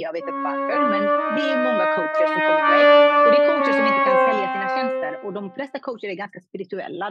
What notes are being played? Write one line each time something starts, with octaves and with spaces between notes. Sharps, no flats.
C#4 C#5
D4 D5
D#4 D#5
D#4 D#5
D4 D5
D4 D5
C#4 C#5
C4 C5